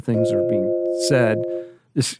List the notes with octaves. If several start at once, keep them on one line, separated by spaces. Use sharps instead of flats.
F4 C5 D#5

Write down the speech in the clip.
things that are being said. This,